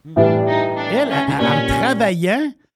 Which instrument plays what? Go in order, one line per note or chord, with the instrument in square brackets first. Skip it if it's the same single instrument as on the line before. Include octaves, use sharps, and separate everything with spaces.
[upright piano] A2 E3 G3 [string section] D4
[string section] D#4
D4
C#4
[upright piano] A#2 G3 A#3 D4 [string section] C#4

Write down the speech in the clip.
Mhm. Elle, en travaillant,